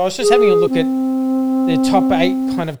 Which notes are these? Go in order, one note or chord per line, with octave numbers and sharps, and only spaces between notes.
G#4
C4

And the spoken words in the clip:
I was just having a look at the top eight kind of